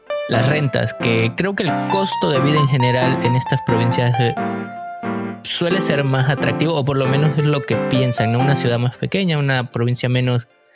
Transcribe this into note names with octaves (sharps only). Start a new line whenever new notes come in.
D5
A2 G3 C4 E5
A#2 F3 C4
C3 G3 D4 F5
A5
A#5
A2 F3 C4 D6
C6
A#5
A2 F3 C4 A5
A#5
A5
A#2 F3 C4 A#5
A5
G5
A2 G3 A#3 F5
A2 G3 A#3
E3 A3 C4 G4
D3 F3 C4
A2 E3 G3 C4 A4
A4
D3 G3 C4 C5
D5
F5
C3 F3 C4 G5